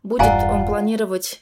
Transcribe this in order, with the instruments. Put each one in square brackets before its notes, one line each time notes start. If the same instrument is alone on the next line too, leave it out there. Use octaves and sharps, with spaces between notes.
[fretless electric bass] E1 G2 [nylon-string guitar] F4 D5 F#5 [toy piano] F5 G#5 A#5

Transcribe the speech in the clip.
будет он планировать